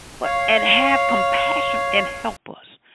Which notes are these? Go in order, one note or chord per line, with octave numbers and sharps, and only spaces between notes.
C#5 F5